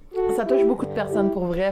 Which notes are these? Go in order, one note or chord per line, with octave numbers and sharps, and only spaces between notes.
F#4 A4
E4 G4
G2 D3
E4 G4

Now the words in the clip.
ça touche beaucoup de personnes pour vrai.